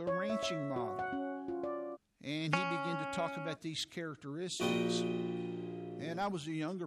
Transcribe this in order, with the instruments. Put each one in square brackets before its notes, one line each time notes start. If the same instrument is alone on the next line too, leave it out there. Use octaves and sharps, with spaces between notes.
[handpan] C#5
E5
E5
F#4
F#5
C#4
F4
D5
[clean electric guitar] C#4
[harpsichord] A#1 A#2 F#4 D#5 G5 B5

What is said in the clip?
a ranching model. And he began to talk about these characteristics. And I was a younger